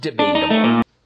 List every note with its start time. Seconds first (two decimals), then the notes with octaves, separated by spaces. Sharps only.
0.19 D4
0.35 D#4
0.50 A3
0.64 A#2